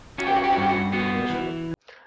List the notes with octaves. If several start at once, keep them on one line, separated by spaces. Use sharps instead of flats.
C#4 F#4
G4
F#4
G4
F#4
G2
G4
F#4
B3 F#4
E3